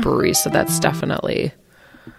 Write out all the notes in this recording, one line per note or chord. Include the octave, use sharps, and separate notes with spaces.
D#5
G5
E4
E3
G4